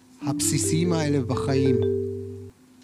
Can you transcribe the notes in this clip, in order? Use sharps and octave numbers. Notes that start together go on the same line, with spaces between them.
E3 D4
G2 E4
G2
G4
B3
E3 A4
G2
G2
B3 A4
G2 G4
A4
B3 G4
A4
B3 G4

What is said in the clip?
הבסיסיים האלה בחיים.